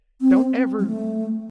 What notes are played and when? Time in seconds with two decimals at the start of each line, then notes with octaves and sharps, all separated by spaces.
0.21 C4
0.79 G3
0.87 A3